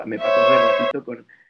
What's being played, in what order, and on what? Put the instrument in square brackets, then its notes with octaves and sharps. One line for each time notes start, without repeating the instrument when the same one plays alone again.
[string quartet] C5 C#5 E5